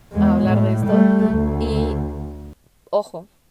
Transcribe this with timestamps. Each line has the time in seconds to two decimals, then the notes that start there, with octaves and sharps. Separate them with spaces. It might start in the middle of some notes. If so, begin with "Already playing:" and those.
0.12 E2 G#3
0.46 A2
0.87 G3 A3
1.31 D2